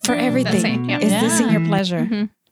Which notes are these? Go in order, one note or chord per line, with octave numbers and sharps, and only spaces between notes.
D4
B1
A3
B2
D4
B1
A3
E3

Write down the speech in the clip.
for everything saying, yeah. is this in your pleasure mm-hmm.